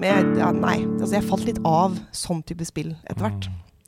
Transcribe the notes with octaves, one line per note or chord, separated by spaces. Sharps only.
F#2 A2 D3 E3 D4 D#5